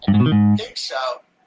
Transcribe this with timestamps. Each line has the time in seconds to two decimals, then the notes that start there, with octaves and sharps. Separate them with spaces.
0.08 G2
0.14 G#2
0.20 B2
0.26 D#3
0.32 G#2